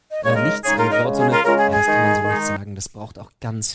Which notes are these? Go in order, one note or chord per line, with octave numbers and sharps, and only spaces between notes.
D#5
C#3 G#3 D#4 C#5
A#4 D#5
C#3 G#3 D#4 G#4 C#5
F4 A#4
A#4 D#5
C#3 G#3 C#4
G#4
F4 A#4
C#3 G#3 C#4 F4 A#4
G#4
G#4
D#3 G#3 D#4
D#3 G#3 D#4